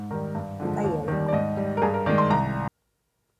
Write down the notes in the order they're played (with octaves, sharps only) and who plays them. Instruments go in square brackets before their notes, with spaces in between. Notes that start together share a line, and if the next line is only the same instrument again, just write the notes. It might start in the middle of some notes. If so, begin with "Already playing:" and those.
Already playing: [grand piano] G#2
D#3 G3 A#4
G2
D3 F3 G#3
D#2
D#3 G3
D5
G#2 D#5
G3
A#4
G2 G#4
A#4
D#3 D5
G#3
C6
C2 A#5